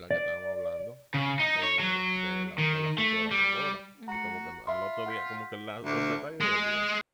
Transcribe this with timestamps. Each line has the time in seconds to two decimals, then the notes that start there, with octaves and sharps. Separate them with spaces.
0.11 D5
1.14 C#3
1.40 D#4
1.63 C#5
1.80 F#3
2.58 D#3
2.98 A3
3.31 G3
4.08 F#4 A#5 C#7
4.67 F4 E5 B5 C6
5.06 F#5 G6 B6
5.84 D2
6.41 G#3